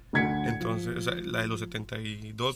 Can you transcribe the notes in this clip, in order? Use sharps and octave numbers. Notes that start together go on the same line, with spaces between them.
D2 D3 F#5 G#6 B6 C#7
F3